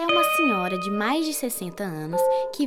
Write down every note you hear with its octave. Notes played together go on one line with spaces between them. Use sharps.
D5 D#5
C5 A5